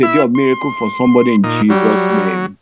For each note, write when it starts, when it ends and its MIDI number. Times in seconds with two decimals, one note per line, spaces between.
0.03 0.22 64
0.03 0.22 76
0.35 1.36 84
1.44 1.62 46
1.44 1.62 63
1.70 2.46 54
1.70 2.34 55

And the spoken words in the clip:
a day of miracle for somebody in Jesus' name.